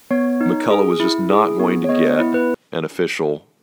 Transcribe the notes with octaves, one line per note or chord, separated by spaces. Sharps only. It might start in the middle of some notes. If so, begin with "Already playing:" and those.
B3 C#5
D#4
G#4
E4
G#4
B3
C#5
B3 D#5
E4
B4